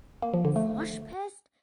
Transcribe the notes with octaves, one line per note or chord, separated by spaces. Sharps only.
A#3
F3
D3
A3